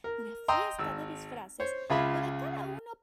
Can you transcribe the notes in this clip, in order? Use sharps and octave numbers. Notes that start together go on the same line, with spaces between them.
A#4
D#5 G5 A#5 C6 D#6 E6
G#1 E6
C5 C#5
C#2 C#3 F4 G#4 E5 B5